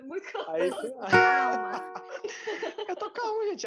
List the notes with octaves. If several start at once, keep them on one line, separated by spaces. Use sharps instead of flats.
F#4 A#4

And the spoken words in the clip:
Muito gostoso. Aí, calma. Eu tô calma, gente.